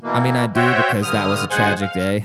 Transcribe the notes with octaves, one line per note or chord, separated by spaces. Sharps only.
B2 E3 A#3
F#4 C5 C#5 E5 G5
G2 D3 D#6 F6
D2 G#3 C5 F#5 G#5
F5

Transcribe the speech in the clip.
I mean, I do because that was a tragic day.